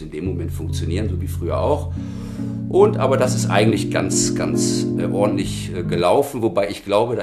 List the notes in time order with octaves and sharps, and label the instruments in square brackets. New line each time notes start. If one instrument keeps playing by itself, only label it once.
[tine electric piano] G1 F2 C#3
G1 F2 C#3
G1 F2 C#3
G1 F2 C#3
A#2 F#3 A3 C#4
A#2 F#3 A3 C#4
A#2 F#3 A3 C#4
A#2 F#3 A3 C#4
B2 G#3 B3 D4 F4
B2 G#3 B3 D4 F4
B2 G#3 B3 D4 F4
B2 G#3 B3 D4 F4
A#1 G#2 D#3 G#3
D#3 G#3